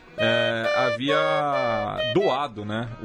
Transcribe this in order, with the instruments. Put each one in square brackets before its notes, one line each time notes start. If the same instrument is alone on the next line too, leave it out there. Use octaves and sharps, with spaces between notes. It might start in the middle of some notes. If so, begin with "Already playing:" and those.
[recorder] D#5
D5
C#5
D5
D#5
E5